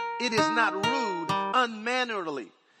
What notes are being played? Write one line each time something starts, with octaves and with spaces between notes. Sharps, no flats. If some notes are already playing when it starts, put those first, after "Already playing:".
Already playing: A#4
D#4
A#4
G3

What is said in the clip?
It is not rude, unmannerly.